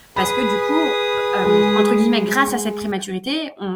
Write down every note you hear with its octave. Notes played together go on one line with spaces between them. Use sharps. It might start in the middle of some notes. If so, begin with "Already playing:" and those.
G#4 B4 B5 D#6
G#3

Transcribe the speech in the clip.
parce que du coup, entre guillemets, grâce à cette prématurité,